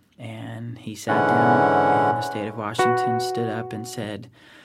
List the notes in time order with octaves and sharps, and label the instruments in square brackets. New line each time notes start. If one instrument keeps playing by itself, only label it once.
[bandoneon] G#2 D3 E3 C#4 F#5
[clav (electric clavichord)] F#4 B4